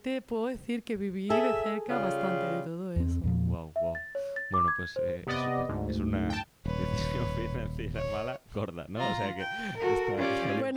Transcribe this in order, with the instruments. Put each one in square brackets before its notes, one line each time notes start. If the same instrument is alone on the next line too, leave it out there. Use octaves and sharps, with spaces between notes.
[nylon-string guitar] G#4 A4 [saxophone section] E5
[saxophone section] C#3 G3 F4
[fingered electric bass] E2 C4
E2 A#2 F3
[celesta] E5
A6
C#5
A6
D6
G#6
C5
[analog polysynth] C3 B3 D5 D#5
D2 G#2
G5 A5
[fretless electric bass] D#1 [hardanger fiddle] B4 C#5
[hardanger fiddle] C#5
[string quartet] F4 A#5
G5
F#4 A4 A#4
C#4 F4 G4 D5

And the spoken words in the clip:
te puedo decir que viví de cerca bastante de todo eso. Wow, wow. Bueno, pues eh, es, una decisión financiera mala, gorda, ¿no? O sea que está, bien